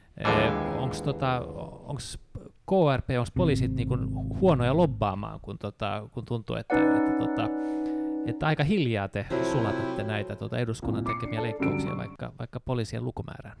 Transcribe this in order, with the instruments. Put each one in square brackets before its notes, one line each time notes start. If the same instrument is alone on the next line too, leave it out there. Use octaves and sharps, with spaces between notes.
[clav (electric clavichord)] D#2 D3 E3 [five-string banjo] F3 G#3 B3
[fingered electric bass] G#1 C3
[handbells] C#4 D#4 B4 D5 F#5
[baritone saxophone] C3 [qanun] F3 F#3 A3 [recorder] E4
[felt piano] C2 A#2
D6 C7 C#7
D4
A4 D5 A5
F#2 D3 F#3 G3 E6 D7
C#6